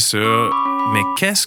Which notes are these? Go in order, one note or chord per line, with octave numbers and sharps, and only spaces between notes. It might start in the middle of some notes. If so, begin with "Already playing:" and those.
C#4 C#6 E6
B5 D6
C#4
B5 D6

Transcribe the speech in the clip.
sur mais qu'est-ce